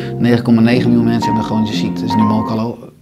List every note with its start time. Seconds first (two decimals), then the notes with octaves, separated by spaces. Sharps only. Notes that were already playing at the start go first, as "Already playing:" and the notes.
Already playing: C2 C3 A#3 F4
0.72 D2 D3 F3 D4 F4
1.22 A#5
1.71 F2 F3 C4
2.10 A#5
2.21 C6